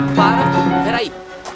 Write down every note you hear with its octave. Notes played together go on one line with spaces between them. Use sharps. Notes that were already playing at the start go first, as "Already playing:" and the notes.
Already playing: C#3
F3 A#5
A#5
C#3
A5
F3 F#5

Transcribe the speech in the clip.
Para, peraí.